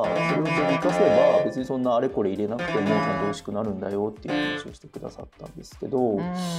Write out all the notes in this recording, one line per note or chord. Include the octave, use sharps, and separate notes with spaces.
F2
E3
F2
E3
F2
E3
G2
F2
F3
E3
D3
C#3 E3
D3 F3